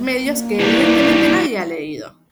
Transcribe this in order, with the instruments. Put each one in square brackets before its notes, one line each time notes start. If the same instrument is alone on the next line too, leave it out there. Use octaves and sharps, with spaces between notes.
[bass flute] A#3
[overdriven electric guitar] E3 G3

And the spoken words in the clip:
medios que evidentemente nadie ha leído,